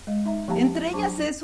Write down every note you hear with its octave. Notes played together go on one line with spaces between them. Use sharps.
G#3 D#5 F5
D#4 E5 A#5
F3 A#3 G4 F5 A5 A#5
F#3 D4 C5 A5 C#6 D6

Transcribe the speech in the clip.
Entre ellas es